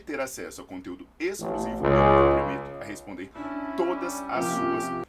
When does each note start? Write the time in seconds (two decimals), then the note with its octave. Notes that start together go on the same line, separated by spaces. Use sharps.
1.39 A1
1.81 C#2
3.35 C#4 D4 E4
3.95 G3
4.34 C3 F3 A#3 G4